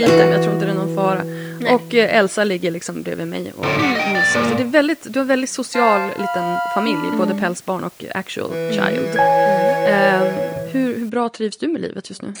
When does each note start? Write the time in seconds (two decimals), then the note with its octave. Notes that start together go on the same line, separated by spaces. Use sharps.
0.06 E3 F#4
3.63 A2 D3
3.79 G4 F#5
3.95 D#5 G5
4.15 B1 D5
4.35 A#2
5.74 C5 F5 A5
6.19 F5 B5 F6
6.85 D4
8.49 E3
9.16 C#5 G#5 G#6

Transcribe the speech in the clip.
lite. men jag tror inte det är någon fara. Nej. Och eh, Elsa ligger liksom bredvid mig och, mm. och myser. Så det är väldigt, du har en väldigt social liten familj, mm. både pälsbarn och actual mm. child. Um, hur, hur bra trivs du med livet just nu?